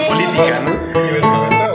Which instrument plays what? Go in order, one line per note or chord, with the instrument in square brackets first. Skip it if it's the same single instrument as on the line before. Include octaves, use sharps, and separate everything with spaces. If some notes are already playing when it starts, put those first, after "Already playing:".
Already playing: [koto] E3
A3
E3
E4
E3
A3
A4